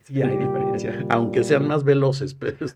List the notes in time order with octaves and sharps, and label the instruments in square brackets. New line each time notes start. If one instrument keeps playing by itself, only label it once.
[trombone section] A#2 G3 G4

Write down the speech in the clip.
Sí hay diferencia. Aunque sean más veloces, pero...